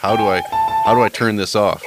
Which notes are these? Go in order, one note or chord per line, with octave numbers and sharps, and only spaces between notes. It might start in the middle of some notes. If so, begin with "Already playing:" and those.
G5
G#5
A5
A5
A5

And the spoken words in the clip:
How do I how do I turn this off?